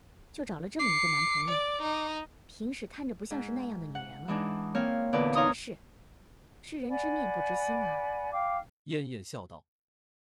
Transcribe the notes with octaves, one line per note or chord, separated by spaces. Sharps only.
D6 C7 C#7
D5
D#4
G#2
F#5
E3 G#3 D4 D#4
A#3 C4 C#5 F5
E2 A#2 D3 B4 D5
C#5 F5 A#5 C6 D#6
D5 F#5 G#5 B5
F5 G5 D6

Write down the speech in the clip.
就找了这么一个男朋友，平时看着不像是那样的女人啊，真的是知人知面不知心啊。”燕燕笑道